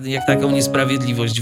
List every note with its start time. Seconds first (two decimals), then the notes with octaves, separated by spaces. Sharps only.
0.17 F#5
0.28 C#3 G#3 D#5
0.52 C#5
0.74 D#6